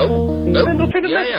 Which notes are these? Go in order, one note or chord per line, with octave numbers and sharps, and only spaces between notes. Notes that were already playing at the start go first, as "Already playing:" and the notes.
Already playing: E2
A#3
D#4
F3
A#2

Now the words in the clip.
Oh, oh, en dat vinden ja, mensen ja.